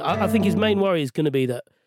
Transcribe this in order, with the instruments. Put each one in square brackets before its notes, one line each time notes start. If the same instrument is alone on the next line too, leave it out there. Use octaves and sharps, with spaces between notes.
[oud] G2 A3